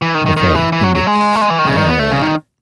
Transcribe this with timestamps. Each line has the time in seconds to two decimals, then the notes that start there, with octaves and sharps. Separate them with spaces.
0.02 E3
0.15 D#3
0.26 D#3
0.37 D#3
0.55 E3
0.72 E3
0.83 F#3
0.95 F#3
1.07 G#3
1.36 A3
1.41 G#3
1.50 E3
1.59 D#3
1.67 C#3
1.76 D#3
1.88 B3
1.99 A3
2.11 C#3
2.22 D#3